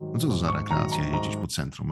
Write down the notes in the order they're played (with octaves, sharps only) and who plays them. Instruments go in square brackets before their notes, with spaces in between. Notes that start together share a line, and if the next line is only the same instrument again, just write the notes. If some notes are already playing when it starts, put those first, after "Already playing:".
Already playing: [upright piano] G#2 D#3 F#3
G#2
C#6
D#3 F#3 A#5
A#5
G#2 A#5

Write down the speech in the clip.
No co to za rekreacja jeździć po centrum?